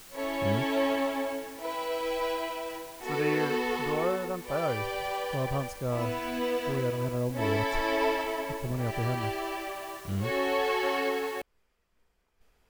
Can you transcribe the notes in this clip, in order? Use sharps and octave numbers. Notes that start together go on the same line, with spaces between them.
C#4 E4 A4 C#5
E4 B4 E5 G5
B3 F#4 A4
G4 B4 D5 G5
B3 E4 B4
C#4 E4 A4
E4 G4 D5
C#4 F#4 A4 C#5